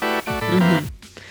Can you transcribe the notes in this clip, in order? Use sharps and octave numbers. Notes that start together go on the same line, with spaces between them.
A3 E4 F#4 G4 B4 D5
A3 F#4 D5
A2 A4 D5 B5
E3 A#3 C4 G4 B4 F5